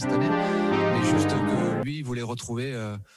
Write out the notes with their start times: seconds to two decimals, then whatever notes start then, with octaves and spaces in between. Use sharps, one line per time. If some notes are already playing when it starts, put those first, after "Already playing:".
Already playing: C3 G3 D4 G4
0.28 F3 G#3 D4 G4
0.70 G#2 F3 C4 D#4 G4
1.12 G2 D3 G#3 D#4
1.55 D3 F3 G#3 C4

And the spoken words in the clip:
cette année, mais juste que lui il voulait retrouver euh,